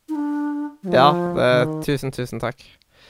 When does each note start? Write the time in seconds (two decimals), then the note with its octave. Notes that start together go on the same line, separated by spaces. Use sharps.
0.09 D#4
0.15 D4
0.83 G3
0.88 F3
1.50 D3
1.61 D#3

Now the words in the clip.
Ja, det, tusen, tusen takk.